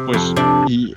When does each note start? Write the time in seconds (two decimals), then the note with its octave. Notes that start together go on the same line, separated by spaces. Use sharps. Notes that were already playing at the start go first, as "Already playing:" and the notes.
Already playing: C3
0.13 F2
0.36 C3 D4